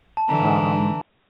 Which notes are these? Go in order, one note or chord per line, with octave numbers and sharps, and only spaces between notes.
A5
D3 E3 A#5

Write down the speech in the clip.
Um,